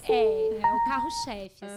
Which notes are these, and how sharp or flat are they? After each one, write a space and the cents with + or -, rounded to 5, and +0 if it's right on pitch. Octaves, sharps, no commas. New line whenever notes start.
A4 -5
A#5 -5